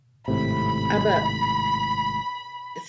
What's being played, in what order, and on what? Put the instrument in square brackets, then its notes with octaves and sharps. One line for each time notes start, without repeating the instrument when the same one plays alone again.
[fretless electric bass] G#1 A2 C3 [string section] B5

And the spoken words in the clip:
Aber es